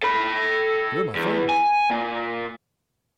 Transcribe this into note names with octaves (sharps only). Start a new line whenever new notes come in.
A4 B5
E2
G#5
A#2